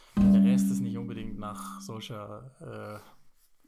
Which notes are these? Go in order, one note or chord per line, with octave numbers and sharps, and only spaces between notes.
G3 C#4